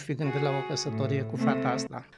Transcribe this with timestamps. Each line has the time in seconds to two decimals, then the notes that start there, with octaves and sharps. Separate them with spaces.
0.22 F#4 G#4
0.86 A2
1.35 C3 A3